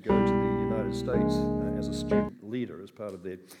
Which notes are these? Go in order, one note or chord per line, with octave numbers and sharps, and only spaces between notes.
C2 B2 G3 G#3 B3 E4
C#2 C#3 F3 G#3 A#3 D4
G#3